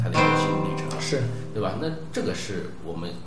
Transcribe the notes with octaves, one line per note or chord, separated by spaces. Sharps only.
D#3 G3 B3 C4 C5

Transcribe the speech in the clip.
他的一个心路历程，是对吧？那这个是我们